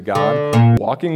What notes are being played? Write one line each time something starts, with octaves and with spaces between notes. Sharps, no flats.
D3
A#2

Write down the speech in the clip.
God, walking